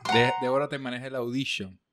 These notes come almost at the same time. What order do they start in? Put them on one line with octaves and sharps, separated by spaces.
C6 F#5 A#5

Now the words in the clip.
De, Débora te maneja el Audition.